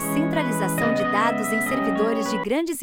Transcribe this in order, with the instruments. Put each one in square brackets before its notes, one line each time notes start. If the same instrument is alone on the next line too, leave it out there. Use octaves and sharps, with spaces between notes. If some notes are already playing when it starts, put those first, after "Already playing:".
Already playing: [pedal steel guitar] E3 G#3 C#4 C#5
B4
C#3 G#3 B3 D#5
D#5
E5
E5
G3 A#3 C#4 D#5
C#5
B4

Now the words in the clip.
centralização de dados em servidores de grandes